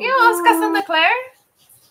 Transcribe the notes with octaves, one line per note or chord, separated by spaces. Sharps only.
F4
E4